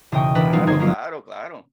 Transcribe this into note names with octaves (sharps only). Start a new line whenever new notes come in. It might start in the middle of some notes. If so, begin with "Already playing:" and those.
E1 C#3 D#5 G5 C#6
E3 D4 A#4 B4
F3 G3 G#3 C4 D#4 F4
G1 A#3 D#4 C5 G#6
F3 F#3 G#3 A#3 B3 F4